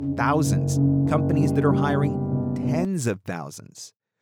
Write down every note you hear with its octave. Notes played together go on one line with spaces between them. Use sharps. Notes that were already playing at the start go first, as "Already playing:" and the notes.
Already playing: F2 C#3
C#3
F#1
C#3
F#1
G3
G3
B2
B2
B2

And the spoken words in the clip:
thousands, companies that are hiring tens of thousands.